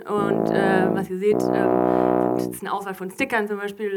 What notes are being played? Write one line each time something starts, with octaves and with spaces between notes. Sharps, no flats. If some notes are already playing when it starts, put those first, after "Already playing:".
A1
B1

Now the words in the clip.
Und äh, was ihr seht, ähm, sind ist eine Auswahl von Stickern zum Beispiel.